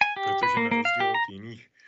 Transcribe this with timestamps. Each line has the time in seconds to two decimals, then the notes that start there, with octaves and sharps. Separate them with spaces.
0.01 G#5
0.16 G4
0.43 B4
0.57 A#3
0.71 A#3
0.85 F5
1.00 G4
1.14 A#5